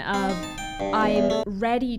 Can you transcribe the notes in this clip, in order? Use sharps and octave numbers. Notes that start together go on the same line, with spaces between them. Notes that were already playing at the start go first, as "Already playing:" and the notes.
C4
D#4
A5
G5
G2
E2
E2
A3